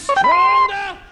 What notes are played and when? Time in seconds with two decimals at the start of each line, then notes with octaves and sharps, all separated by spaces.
0.09 C#5
0.17 G5
0.24 B5
0.32 C6